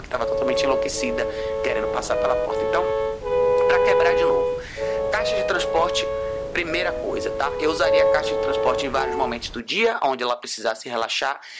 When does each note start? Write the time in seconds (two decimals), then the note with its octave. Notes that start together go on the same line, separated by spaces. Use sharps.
0.18 D#2 D#3 A4 C#5
0.95 A4 C#5
1.33 A4 C#5
1.71 G#2 E3
2.09 B4 D#5
2.47 A4 C#5
3.23 D#2 D#3 G#4 B4
4.77 G#2 D#3 A4 C#5
5.14 B4 D#5
5.52 A4 C#5
6.28 E2 C#3 E3
6.67 B4 D#5
7.05 A4 C#5
7.42 G#4 B4
7.80 E2 D#3 A4 C#5
8.19 A4 C#5
8.95 F#4 A4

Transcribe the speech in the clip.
que estava totalmente enlouquecida, querendo passar pela porta. Então, para quebrar de novo, caixa de transporte Primeira coisa, tá? Eu usaria a caixa de transporte em vários momentos do dia, onde ela precisasse relaxar,